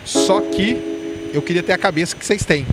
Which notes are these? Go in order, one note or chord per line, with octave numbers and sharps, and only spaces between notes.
C#4 E4 G#4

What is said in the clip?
Só que eu queria ter a cabeça que vocês têm.